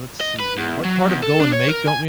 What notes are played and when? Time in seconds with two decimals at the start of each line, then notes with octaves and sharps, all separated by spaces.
0.21 D#5
0.40 B4
0.58 E2
0.85 F#3
1.09 E2
1.23 A4
1.40 D4
1.53 C#5
1.69 A#4
1.88 G#5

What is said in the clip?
let's see here. What part of go and make don't we